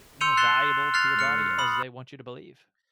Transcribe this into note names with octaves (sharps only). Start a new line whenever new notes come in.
C6 E6 G6 C#7 D#7 F7
F#6 A6 C7 E7 G7
F6 F#6 A6 C7 F7
F6 C#7
B5 D#6 F#7